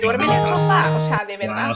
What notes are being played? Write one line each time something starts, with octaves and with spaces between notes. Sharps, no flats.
G4
D#3 G#4
D#3
D#3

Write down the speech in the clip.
¿Duerme en el sofá? O sea, de verdad.